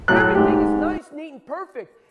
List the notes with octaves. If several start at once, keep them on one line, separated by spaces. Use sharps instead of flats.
A2 F#3 F#6
G#2 G4